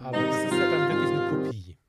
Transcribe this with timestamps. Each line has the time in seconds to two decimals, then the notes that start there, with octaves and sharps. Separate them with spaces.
0.12 G#2 D#3 G3 C4 D#4
0.50 G#2 D#3 G3 C4 F4
0.89 G#2 D#3 G3 C4 F4
1.28 D#3 G3 C4